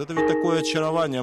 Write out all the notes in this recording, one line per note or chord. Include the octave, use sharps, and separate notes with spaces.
D#4 G#4 A#4 G#5 C#6 A#6